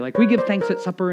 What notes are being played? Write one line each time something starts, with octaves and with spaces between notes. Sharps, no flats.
B4 C#5
C5 D5
A#4